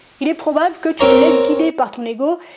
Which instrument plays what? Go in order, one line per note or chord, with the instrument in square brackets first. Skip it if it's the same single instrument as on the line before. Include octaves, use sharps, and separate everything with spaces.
[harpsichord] C4 A#4 C#5 A#5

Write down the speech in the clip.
il est probable que tu te laisses guider par ton ego,